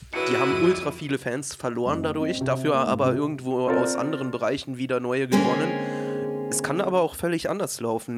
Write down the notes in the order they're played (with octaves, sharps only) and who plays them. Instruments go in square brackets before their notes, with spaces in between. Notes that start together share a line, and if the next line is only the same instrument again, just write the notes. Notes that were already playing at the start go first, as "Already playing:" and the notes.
[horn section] D3 F#3 G#3 [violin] E4 D#7 [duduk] F#4 [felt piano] B4 C#7
[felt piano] F2
F#1
D#5
C4
C3
A#3
G#2
C3
[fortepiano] C4 F4 A4 A#4 D5
[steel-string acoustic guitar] D3 G#3 A#3 C4 C#4 G#4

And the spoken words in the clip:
die haben ultra viele Fans verloren dadurch, dafür aber irgendwo aus anderen Bereichen wieder neue gewonnen. Es kann aber auch völlig anders laufen.